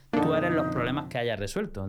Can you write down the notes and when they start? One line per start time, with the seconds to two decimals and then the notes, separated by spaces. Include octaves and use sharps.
0.13 F2 B2 D3 A#3 D4 D#4 A4